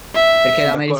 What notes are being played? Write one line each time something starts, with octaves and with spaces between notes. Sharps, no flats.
E5